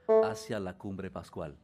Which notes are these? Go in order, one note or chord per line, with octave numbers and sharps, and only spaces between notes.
A3